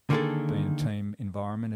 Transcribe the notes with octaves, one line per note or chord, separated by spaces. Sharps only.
D3 D#3 A#3 C4 G#4 A4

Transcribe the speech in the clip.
been in a team environment.